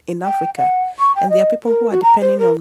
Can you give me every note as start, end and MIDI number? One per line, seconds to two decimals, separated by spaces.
0.23 0.50 79
0.57 0.84 78
0.99 1.12 85
1.15 1.27 79
1.29 1.51 75
1.65 1.87 70
1.91 2.00 66
2.02 2.15 82
2.20 2.38 72
2.38 2.51 70